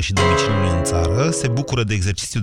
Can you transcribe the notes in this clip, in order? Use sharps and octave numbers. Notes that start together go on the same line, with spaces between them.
C#3 E3 C4 C5